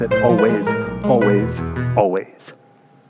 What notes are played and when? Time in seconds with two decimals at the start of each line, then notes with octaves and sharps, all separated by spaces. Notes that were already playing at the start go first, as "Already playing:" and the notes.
Already playing: B1
0.11 A2 C5
0.29 F3
0.38 B4
0.49 G#3
0.66 A2 A#4
0.85 B1
1.04 G#3
1.21 B2 B4
1.40 E2
1.58 E2
1.76 B2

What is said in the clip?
it always, always, always